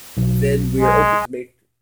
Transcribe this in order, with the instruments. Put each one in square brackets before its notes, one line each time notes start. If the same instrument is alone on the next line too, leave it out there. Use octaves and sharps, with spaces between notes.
[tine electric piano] B1
[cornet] G#3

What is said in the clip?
then we're open to make